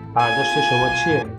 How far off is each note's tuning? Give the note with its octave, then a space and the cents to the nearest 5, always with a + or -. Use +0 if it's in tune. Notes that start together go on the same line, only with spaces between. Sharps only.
F4 +0 G#5 +10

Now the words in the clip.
برداشت شما چیه؟